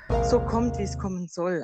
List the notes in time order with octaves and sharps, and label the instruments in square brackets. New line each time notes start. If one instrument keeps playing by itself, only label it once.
[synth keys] A#1 A#4 F5 [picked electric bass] D#2 C3 G#3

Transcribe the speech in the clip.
so kommt, wie es kommen soll.